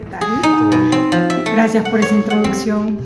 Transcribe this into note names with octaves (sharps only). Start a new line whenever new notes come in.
G#4
D#4
B2
C4
F3
E5
A3
F#5
C#5
F#5
C4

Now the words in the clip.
tal? Todo bien. Gracias por esa introducción.